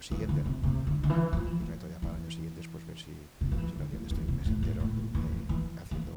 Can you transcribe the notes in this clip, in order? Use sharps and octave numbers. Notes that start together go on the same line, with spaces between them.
E3
D3
C3
C3
D3
D3
E3
F3
E3
F3
E3
C3
F3
E3
D3
F3
E3
C3
A2
A2
A2
A#2
E3
F3
E3
E3